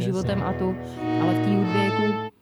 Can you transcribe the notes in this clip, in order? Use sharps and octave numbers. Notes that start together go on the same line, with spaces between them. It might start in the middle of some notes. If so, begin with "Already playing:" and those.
E2 B2
A#2 D#4 F#4
A2 A4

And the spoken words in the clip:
životem a to, ale v té hudbě jako